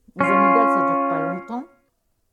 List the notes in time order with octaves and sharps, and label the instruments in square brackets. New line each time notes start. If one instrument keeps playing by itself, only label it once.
[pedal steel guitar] C#4 F4